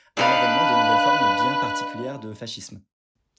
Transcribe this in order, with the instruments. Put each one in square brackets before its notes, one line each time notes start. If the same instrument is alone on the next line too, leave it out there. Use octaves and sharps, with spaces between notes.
[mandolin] D4 D#4 F5 [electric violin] B4 F#6